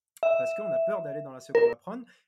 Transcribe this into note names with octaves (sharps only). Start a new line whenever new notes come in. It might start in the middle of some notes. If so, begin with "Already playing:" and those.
E5
A#4